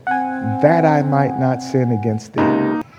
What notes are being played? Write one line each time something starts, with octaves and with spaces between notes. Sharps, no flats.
C4 F#5 G#5
C#2 C3 A#3 D#4 A#5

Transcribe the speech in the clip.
that I might not sin against thee.